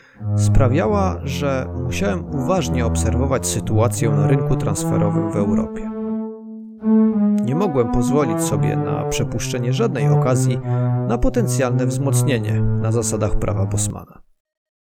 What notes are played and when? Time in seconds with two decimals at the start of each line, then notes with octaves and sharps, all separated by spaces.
0.20 G#2
0.90 F2
1.24 F2
2.29 E2
2.64 E2
3.33 F2
3.68 G#2
4.03 D3
4.73 E3
5.43 A3
5.78 A3
6.82 A3
7.18 G#3
7.52 B3
8.22 E3
8.57 D3
9.26 C3
9.96 D3
10.31 C3
10.66 B2
11.36 B2
11.71 C3
12.05 B2
12.40 A2
13.45 G#2